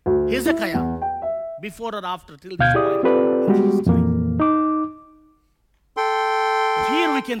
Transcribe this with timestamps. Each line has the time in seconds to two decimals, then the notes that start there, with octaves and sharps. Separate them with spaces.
0.06 D2
0.46 E4
0.74 E2
1.02 G5
1.22 E5
2.59 D2 B2 F5 G6 G#6
2.74 E4 G4 G#4 D5 D#6
3.03 C4 F4 G4 A4 B4 D5
3.48 G3 G#3 B3 F#4 G4
3.86 F2 A#2 E3 A#3
4.40 D#4 D6
5.97 A4 G5 C6